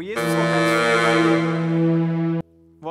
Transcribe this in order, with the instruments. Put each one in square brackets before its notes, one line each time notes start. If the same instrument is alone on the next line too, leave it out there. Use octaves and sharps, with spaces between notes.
[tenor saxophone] A#2 [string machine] E3